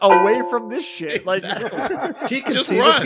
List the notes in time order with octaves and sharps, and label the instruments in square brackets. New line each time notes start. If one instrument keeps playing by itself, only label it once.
[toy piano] F4 C5 C#5 F5 A5 B5